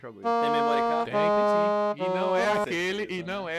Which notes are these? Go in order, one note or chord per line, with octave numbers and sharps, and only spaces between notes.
A#3
G#3
F#3
A#3
G#3